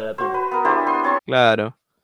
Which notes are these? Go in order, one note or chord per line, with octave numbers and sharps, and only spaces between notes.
F#4 C5
B4
B3 A#4
D4 E4 G4 C5
B3 C6
C4 C#5 A5 C6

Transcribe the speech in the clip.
gatuna. Claro.